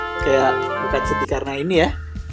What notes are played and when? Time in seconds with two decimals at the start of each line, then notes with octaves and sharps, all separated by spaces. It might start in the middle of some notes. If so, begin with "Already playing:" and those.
Already playing: F4 A4
0.14 F3
0.35 C3
0.55 F3
0.68 D5
0.76 G#3 A4 C5
0.97 G#3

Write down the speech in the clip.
Kayak bukan sedih karena ini ya